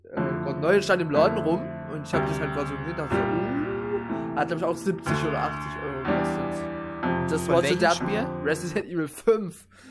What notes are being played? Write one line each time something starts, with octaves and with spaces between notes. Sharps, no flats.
F2 D3 F3 A3 E4
F2 D3 A3 E4
D2 C3 G3
C2 A#2 G3
C3 E3 A3
D2 D3 A3
E2 E3 G3 D4
F2 C3 F3
F2 D3 F3 C4 G4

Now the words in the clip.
äh, gerade neu stand im Laden rum. Und ich habe das halt gerade so gesehen, dachte so, uh, hat, glaube ich, auch 70 oder 80 Euro gekostet. Und das Von war zu der Spiel? Resident Evil 5,